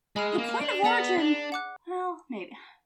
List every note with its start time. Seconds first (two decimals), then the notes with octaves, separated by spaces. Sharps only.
0.16 G#3 D#5 G#5 B5 F6
0.38 A#3
0.61 D4
0.84 B3 G#4 D5 F#5 A#5
1.18 D4
1.52 F#5 D6 F#6